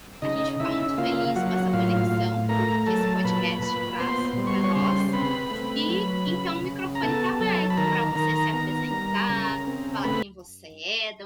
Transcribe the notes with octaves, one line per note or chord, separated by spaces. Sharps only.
C#3 D#4 D#5
C#3 E4 E5
A#3 F4 F5
F#3 F#4 F#5
A2 F4 F5
A2
A3 A#4 A#5
F#3 A4 A5
A#2 B4 B5
A#2 B4 B5
B3 C5 C6
G3
C#6
C6
C#5 C#6
C#3 C5 C6
C4 B4 B5
A3
F#3
C#3
C#3
A#5
B3 A4 A5
F#3 A4 A5
B5
D#3 A#4 A#5
D#3 A#4 A#5
B3
G3
C#3
C4
A3 B4 B5